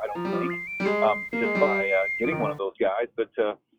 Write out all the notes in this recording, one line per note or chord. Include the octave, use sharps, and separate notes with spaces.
G#5
F3 A#5
G3
F3 D6
C7
D7
G3
G#3 C7
C7
A#3 C7
G#3
G3
F3 D7
D#3
D3